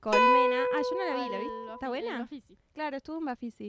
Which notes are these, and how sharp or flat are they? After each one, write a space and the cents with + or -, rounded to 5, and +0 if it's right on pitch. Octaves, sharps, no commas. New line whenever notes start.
B4 +15